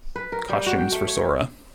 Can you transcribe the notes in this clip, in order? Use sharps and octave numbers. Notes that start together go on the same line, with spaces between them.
B4
A#4
G3
F#4
G5
A3
C#5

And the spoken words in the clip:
costumes for Sora.